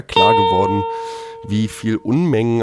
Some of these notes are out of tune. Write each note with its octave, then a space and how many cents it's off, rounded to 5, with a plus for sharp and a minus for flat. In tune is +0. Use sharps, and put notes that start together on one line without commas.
A#4 -35